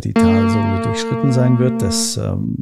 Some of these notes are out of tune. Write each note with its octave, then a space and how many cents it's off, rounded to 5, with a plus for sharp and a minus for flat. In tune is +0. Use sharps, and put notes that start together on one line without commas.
A#3 -45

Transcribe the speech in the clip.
die Talsohle durchschritten sein wird. Das ähm,